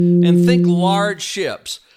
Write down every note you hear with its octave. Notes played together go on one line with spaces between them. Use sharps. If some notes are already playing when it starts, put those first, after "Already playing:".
Already playing: F3